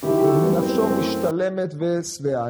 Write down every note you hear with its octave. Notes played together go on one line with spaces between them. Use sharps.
D#2 D#3 F#3 E4 G4
G4
F#4 A4
F#2 E3 G3 B3
C4
F#2 E3 A3 C4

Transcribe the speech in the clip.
נפשו משתלמת ושבעה.